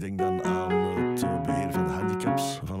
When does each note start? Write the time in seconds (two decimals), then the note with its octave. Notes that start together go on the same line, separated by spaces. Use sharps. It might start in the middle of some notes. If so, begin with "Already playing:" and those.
0.19 F#4
0.45 F#3
0.70 G#4
0.97 B2
1.22 C#3
1.48 C#3
1.74 F#3
2.01 F#3
2.26 C#3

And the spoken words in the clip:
denk dan aan het beheer van de handicaps van